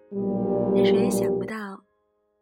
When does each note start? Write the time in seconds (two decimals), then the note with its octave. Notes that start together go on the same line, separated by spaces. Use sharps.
0.13 B1 A#2 G3